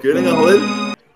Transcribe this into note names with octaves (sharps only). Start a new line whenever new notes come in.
B2 G#3 C4 C#5 D#6